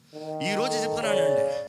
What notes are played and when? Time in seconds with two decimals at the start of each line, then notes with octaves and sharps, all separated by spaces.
0.14 D#3
0.68 A4
1.03 C#3 D5